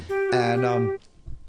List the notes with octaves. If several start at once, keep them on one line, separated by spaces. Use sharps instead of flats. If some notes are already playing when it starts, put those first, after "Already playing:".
G4
F#4
G4
G4
G4